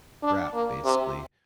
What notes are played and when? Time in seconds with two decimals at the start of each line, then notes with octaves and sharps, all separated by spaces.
0.23 D4
0.54 A#3
0.85 C3